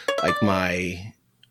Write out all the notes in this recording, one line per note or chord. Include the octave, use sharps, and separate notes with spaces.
C#5
E5
D5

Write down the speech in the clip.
like my